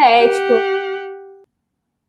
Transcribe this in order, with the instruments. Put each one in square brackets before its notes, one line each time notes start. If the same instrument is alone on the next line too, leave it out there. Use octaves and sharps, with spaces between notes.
[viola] G4 F#5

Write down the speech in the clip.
ético,